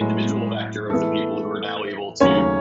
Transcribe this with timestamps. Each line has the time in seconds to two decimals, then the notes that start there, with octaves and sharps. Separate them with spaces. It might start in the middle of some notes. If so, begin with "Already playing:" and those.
Already playing: A2 F#3 G#3 B3
0.89 E3 G#3 A3 B3 E4 A4
2.20 D#2 C#3 F#3 A3 C#4 C#5